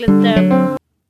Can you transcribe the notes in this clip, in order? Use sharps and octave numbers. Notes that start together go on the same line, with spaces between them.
D3 G3
F#3
C4